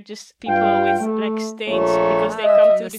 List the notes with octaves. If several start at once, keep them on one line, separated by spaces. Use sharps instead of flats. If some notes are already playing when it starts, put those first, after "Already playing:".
G2 F4 F5 G5
A3
A#1 A#2 A3 A#4 C#5
D#5 E5